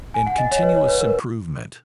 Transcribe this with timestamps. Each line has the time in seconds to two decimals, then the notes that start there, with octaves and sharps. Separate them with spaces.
0.14 G#5
0.27 F#5
0.38 D#5
0.51 C#5
0.63 B4
0.76 C#5
0.88 B4
1.01 A#4